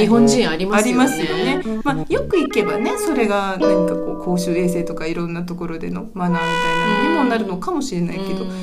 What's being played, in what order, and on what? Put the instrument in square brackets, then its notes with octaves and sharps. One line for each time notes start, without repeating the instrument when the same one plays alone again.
[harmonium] C#3
[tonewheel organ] G5
F#4
A3
D#3
D2
D#5
G#4
[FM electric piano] D#4 B4 D5
[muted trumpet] B4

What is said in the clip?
日本人ありますよね。ありますよね。まあ、よく行けばねそれが何かこう公衆衛生とかいろんなところでのマナーみたいなのにもなるのかもしれないけど、うん。